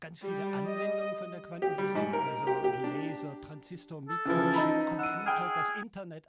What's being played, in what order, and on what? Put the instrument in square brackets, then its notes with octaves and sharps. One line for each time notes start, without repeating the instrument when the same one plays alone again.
[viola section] G3
D#5
[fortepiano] G4
G3
G#2
A#4
G4
G4
D4
[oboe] A4
[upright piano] C#3 E3 F3
D#4 A#5 B5
[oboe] F#5 [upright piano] E6 D#7
[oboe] G#4 [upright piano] G5 F6